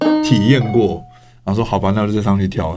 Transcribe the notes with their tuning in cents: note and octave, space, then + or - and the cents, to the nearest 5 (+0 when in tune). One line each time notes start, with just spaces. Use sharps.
D#4 -20
F#5 -20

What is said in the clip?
体验过，然后说好吧，那就再上去跳。